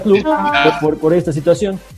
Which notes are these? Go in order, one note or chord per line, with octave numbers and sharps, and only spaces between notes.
D#4
D4
G3
D4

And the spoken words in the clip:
club por, por, esta situación.